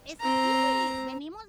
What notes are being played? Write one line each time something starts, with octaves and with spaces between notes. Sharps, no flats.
C4 A#5